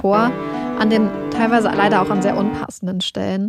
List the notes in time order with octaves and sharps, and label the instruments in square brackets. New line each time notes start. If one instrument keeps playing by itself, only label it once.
[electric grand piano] E3 [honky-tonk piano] G3
[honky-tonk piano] D3
B3
D3
G3
D3
B3
D3
[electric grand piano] D#3 [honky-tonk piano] G3
[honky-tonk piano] D3
B3
D3